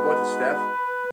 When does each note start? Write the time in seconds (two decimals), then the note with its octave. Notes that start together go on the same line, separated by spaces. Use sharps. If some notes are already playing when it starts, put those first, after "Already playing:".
Already playing: G#3 B3 D#4 F#4 B4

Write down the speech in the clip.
wordt het, Stef?